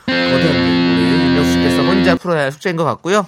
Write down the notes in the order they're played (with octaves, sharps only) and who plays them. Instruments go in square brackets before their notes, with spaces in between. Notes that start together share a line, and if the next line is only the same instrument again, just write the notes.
[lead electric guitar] F3 C4